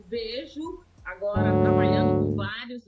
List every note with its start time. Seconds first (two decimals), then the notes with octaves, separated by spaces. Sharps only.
1.36 D2 G#2 F#3